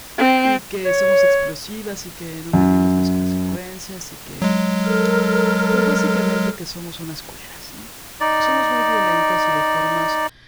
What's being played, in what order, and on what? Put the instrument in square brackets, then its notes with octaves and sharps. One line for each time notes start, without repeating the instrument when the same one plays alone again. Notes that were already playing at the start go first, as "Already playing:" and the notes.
[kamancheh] C4
[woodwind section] C#5
[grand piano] F#2
[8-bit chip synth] F#3 G#3
[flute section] A4 A#4 F6
[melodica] D#4 D5